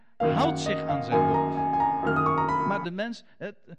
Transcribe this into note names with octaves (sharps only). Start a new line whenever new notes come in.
F#2 D#3 A#3 F5
F5
F#5
D#5
F5
F#2 D#3 A#3 G#5
A#5
G#5
G#5
A#5
F#2 D#3 A#3 F6
D#6
C#6
A#5
B5